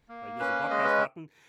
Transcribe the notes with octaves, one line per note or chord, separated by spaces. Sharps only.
A#3
C#4 B4
G#3 D#5
B4